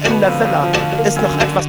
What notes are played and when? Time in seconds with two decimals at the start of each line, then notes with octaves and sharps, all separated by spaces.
0.11 B3
0.28 F2
0.45 F2
0.63 F3
0.80 F3
0.98 A#3
1.16 F#2
1.34 D3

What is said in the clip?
in der Villa ist noch etwas